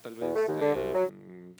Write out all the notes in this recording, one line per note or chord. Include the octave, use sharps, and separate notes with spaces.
E2
A3
D#2
D3
C2
F#3